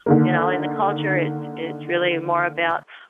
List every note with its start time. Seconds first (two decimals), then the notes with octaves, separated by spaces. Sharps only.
0.06 D3 D#3 A#3